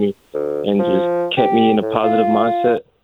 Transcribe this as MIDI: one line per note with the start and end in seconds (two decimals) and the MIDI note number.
0.34 0.62 38
0.79 1.27 53
1.38 1.74 67
1.82 1.96 45
2.04 2.75 65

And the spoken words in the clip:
me and just kept me in a positive mindset